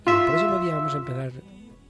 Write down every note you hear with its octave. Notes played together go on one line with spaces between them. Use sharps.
F4 E5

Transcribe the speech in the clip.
y el próximo día vamos a empezar